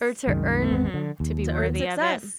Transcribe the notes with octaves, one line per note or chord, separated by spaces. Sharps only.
C2 F#2 D#3 G#3
G#1 E2 B3
D3
D#2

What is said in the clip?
or to earn. Mhm. to be to earn worthy of success.